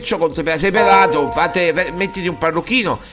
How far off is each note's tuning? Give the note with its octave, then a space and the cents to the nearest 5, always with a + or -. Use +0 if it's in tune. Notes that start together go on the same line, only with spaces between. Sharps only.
A#4 +0 F5 -5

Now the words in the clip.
c'ho contro i pelati? Sei pelato, fate, mettiti un parrucchino,